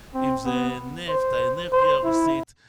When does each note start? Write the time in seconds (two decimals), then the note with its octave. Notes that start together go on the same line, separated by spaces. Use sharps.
0.14 C4
0.45 B3
1.09 C5
1.73 C5
2.04 E4